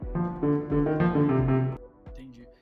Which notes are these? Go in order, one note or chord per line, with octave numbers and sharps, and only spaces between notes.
F3
D3
D3
D#3
F3
D3
C3
C3